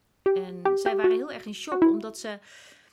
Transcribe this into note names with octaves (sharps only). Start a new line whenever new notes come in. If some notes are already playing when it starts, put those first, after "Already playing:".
G4
G4
G4
F#4
F#4
E4